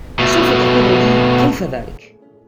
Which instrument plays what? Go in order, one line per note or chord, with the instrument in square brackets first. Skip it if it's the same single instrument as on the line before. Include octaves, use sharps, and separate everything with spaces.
[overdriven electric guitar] B2 A3